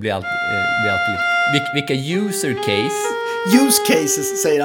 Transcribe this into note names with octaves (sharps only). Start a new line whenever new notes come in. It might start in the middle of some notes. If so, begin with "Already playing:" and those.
F5
F5
G4
G#4
A#4
G#4
G4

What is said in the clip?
blir alltid, eh, blir alltid lite... Vil- Vilka user case? Use cases säger